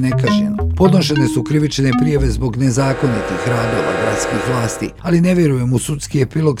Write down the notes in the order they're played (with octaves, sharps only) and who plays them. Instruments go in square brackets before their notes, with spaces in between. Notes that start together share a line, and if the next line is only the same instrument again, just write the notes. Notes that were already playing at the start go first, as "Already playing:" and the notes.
[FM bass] C3
G#3
E2
D3
D#4
B3
A#1
[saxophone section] C3 D#3 E3 F#3 C#4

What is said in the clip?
nekaženo. Podnošene su krivične prijeve zbog nezakonitih radova gradskih vlasti, ali ne vjerujem u sudski epilog